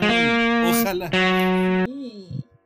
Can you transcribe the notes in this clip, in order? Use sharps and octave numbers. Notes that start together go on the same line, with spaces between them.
G#3
A#3
F#3